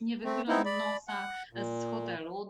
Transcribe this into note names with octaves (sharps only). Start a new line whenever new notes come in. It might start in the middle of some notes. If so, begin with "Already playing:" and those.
A3 C4
B3 C4 D#4 E4
D5 B5
F#5
A#2